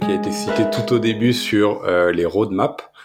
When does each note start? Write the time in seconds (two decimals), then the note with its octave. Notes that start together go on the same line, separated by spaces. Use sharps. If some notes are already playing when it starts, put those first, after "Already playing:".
0.01 G#3
0.47 A#4 B4 E5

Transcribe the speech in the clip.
qui a été cité tout au début sur euh, les roadmaps.